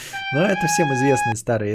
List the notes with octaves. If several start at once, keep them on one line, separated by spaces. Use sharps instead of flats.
G5
G#5
G#5